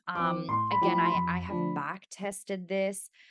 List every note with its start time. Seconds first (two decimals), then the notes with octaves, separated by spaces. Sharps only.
0.15 F3 C4 D6
0.48 A2 C6
0.71 B5
0.82 F3 A3 E4 G4
0.93 B5
1.01 C6
1.09 B5
1.15 F2
1.49 D3 F3 A3 D4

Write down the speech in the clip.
Um, again, I I have back tested this.